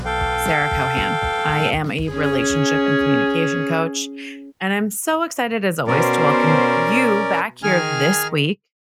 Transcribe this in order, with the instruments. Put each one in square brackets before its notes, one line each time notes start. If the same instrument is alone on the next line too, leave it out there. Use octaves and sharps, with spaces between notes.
[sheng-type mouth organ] A4 F5 G5
[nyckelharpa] C#4 G#4
[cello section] B2 C5 [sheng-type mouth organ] C#4 A#4 D5
[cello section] D#3 [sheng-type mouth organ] G#4 G#5 F6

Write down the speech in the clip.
Sarah Cohan. I am a relationship and communication coach, and I'm so excited as always to welcome you back here this week